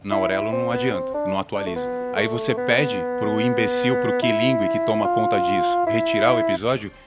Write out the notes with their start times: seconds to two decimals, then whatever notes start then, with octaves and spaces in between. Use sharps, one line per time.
0.11 E4
0.31 E4
0.52 C4
0.73 B3
0.93 C4
1.14 D4
1.55 D4
1.66 A3
1.76 B3
2.16 A3
2.58 B3
4.23 E4
5.05 F4
5.87 E4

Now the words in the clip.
Na Aurelo não adianta, não atualiza. Aí você pede pro imbecil, pro quilingue que toma conta disso, retirar o episódio,